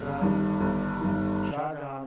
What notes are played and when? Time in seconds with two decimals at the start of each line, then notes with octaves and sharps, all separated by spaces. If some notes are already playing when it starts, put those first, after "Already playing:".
Already playing: G1
0.22 G2 D#3
0.60 G1
1.01 G2 D#3